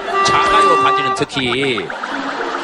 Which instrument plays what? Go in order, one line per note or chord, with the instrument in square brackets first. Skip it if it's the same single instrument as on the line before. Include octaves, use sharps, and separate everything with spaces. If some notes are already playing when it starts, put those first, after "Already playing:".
[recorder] G4